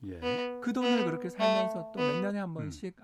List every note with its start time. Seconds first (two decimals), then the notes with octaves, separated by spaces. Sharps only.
0.23 B3
0.82 B3
1.39 A3
1.98 B3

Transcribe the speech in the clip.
예. 그 돈을 그렇게 살면서 또 몇 년에 한 번씩 음.